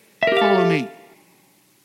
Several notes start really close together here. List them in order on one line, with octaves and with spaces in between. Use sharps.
E5 A#4 G4 F5 A4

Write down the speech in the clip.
Follow me?